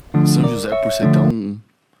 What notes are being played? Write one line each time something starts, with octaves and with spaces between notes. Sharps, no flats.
D3 F3 A3 D4
A#4 D5
C#5 E5
D3 F3 A3 D4